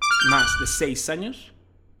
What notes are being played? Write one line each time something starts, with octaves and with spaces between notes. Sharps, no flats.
D6
F6
G6
D6
F#6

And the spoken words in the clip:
más de seis años